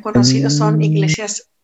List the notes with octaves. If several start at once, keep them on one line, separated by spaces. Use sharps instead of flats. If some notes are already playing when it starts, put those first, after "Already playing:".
B2
C3
C#3
D3
D#3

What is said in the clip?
conocido son iglesias